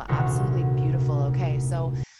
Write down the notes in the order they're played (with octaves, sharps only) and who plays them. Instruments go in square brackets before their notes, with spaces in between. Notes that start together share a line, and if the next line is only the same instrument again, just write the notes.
[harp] D#1 D2 C3 F4 F#4